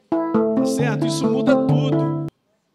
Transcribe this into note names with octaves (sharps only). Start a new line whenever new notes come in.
E4
A3
C4
D3
E4
A3
C4
D3
E4